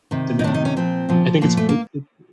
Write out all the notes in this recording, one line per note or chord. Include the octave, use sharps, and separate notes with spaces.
C3 D#3
D#4
C3 D#3 D4
D#4
C#4
A#2 F3 C4
A#2 F3
A#2 F3 A#3
A3
A#3